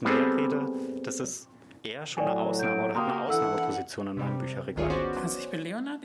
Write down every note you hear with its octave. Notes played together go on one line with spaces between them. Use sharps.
G3 B3 C4 G#4 A4
A2 F#3 D5 G5 G#5
G6 D7
C#3 A#3 F#4 G4 A#5 C6 D#6
E3 D4 E4 A4 F#5 E6
C3 G3
G#1 D2 D#3 F4 G#4 C#5
B3 C#4 F#4 C5 D5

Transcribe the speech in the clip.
mehr rede, das ist eher schon eine Ausnahme oder hat eine Ausnahmeposition in meinem Bücherregal. Also ich bin Leonard,